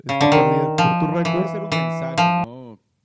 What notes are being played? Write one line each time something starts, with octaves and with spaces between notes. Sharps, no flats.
C#3
D3
D#3
F3
E3
E3
F3